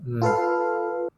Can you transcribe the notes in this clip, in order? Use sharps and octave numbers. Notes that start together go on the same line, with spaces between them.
F4 A4 B4 F5